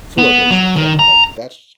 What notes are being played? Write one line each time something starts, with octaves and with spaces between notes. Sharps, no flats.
B3
F#3
D#3
A#5